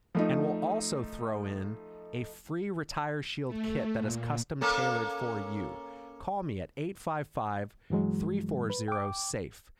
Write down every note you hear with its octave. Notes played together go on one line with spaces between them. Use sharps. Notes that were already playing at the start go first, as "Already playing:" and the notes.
F3 A3 D#4
A3
A#2
A#3 C#4 A4
G2 E3 F#3 G#3
B4
G5 D6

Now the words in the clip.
And we'll also throw in a free Retire Shield kit that is custom tailored for you. Call me at 855 340 SAFE.